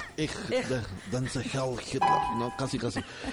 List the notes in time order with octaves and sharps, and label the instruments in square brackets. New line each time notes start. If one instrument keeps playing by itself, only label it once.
[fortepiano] G5 G#5 B5